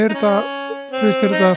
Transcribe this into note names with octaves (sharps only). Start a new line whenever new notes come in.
D#4
C#4
C4
D#4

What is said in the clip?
er þetta, finnst þetta